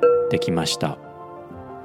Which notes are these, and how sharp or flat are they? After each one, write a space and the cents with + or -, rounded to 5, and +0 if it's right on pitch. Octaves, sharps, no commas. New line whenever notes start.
B4 -40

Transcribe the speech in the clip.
できました。